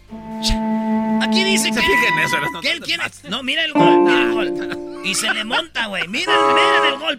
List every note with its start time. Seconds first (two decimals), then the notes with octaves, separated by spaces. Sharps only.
0.13 A3
1.79 B5
3.75 F3 D4
6.27 E4 G#4 C#5